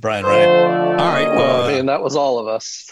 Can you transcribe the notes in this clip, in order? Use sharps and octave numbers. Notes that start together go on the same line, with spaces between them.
F2 D3 F3 A3 C5
D5
D3 F#3 A#3 C#4 D#5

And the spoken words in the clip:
Brian Wright. All right. Well, uh, I mean, that was all of us.